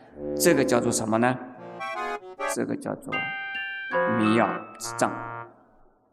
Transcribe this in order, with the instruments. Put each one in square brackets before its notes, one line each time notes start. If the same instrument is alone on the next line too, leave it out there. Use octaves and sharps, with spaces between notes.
[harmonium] D2
[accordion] A#2 F3
E5 G5 C#6
B2 F4 G#4 F#5 G#5
F#3
D4 G4 G#4 C#5 E5 G5
[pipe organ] G5 [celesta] D#6 C7 F7
[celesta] A6 F7
[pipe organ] F3 F#4 [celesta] C5 B5 G#6
[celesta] D#6 E6 E7
[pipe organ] A#2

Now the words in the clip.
这个叫做什么呢？这个叫做迷药之藏，